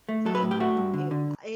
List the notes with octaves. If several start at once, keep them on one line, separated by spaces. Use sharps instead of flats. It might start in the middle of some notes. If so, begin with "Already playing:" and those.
A3
F#3 A4
B4
A2
G4
A3 F#4
G2
D3
D3